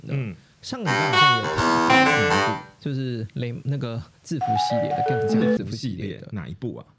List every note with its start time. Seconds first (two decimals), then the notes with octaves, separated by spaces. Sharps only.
0.86 G2
1.12 F#4
1.43 D#2
1.57 E2
1.89 C4
2.05 D3
2.30 G2
4.41 F#5
4.56 G#5
4.70 D5
4.91 F#5
5.06 A4
5.29 A3
5.42 B4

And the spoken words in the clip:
嗯，上个礼拜好像也有提过，哪一部？就是雷那个制服系列的，更制服系列的哪一部啊？